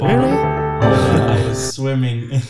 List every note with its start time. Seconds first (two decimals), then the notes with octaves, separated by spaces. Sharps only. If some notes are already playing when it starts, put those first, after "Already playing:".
0.05 D2 G4
0.31 A4
0.43 D2
0.57 A4
0.82 C3 D5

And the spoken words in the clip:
Really? Oh, And wow. I was swimming.